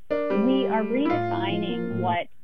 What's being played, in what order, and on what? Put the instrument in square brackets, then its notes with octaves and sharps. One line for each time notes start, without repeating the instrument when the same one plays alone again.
[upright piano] D4 [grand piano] A#4
[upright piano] G3 [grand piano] C4
[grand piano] G4
A3
A#4
[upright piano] E4
[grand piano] A2 [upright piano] F4
[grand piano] E4
F3
A#3
A2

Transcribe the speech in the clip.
we are redefining what